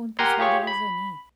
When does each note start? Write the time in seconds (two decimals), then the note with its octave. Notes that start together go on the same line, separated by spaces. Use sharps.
0.19 G4 A#4 F#5 G#5 A#5 C6
0.39 F4 G4 G#4 C#5 C#6
0.67 B5